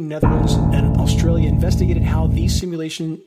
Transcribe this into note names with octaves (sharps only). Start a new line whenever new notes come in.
D#1 A1 F2 D3